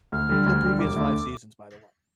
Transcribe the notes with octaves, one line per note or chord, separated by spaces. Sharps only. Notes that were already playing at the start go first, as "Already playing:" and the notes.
D2 F6
D3 G3
D2
D3 G3
E1 D6
D2 D3 A3